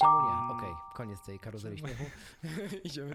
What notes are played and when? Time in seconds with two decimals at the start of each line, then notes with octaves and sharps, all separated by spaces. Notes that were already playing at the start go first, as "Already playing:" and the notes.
0.01 G5 A#5 D6